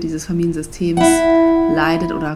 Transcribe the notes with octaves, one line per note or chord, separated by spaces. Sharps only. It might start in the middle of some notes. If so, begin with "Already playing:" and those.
E4 F#5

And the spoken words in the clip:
dieses Familiensystems leidet oder